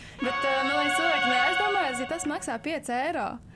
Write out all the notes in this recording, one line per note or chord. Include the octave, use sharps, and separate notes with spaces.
C#5 F#5